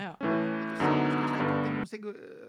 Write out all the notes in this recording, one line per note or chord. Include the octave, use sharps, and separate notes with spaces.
A2 E3 A3 C#4
F#2 D3 F#3 B3 D#4
G2 D3 G3 B3